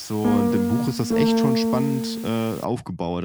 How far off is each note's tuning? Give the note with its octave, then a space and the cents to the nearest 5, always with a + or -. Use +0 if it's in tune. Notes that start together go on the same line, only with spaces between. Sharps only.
A#3 +25
A#3 -45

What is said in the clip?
So. Und im Buch ist das echt schon spannend äh, aufgebaut.